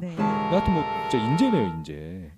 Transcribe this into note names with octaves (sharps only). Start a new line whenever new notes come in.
D#1 C#3 G#3 C#4 A4 A#4 A5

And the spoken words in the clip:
네. 나한테 뭐 진짜 인재네요 인재.